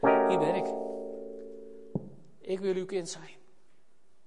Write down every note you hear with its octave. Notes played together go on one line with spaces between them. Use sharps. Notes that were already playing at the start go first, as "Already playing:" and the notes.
A3 C#4 F#4 G4 A#4 D#5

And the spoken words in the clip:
hier ben ik. Ik wil uw kind zijn.